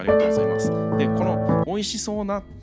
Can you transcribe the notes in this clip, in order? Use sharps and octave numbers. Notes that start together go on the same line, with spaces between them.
A3 D5
A2
E3
A2
A2
E3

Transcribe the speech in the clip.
ありがとうございます。でこの美味しそうな